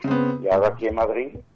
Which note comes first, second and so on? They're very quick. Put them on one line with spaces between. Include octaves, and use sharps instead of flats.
C#3 C4 B3